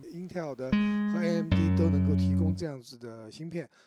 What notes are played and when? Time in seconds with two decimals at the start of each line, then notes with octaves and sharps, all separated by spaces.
0.72 G#3
1.51 F#2